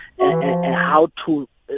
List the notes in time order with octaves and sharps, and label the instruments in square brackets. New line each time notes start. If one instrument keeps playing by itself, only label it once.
[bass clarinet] F#4
E3
F3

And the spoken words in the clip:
uh, uh, how to